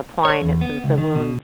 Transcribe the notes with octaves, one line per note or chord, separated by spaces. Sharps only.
C#5
E2
B3
C#2
D#3
B2